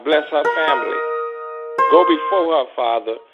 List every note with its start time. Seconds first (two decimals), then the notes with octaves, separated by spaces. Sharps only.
0.12 F#5
0.45 A#4
0.68 D#5
1.78 C5